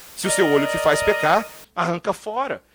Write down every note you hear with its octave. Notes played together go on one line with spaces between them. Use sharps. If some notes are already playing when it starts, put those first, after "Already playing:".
A#4 D5 D#5